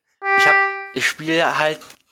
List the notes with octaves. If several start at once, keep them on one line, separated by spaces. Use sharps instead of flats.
G4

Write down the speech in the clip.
ich habe, ich spiele halt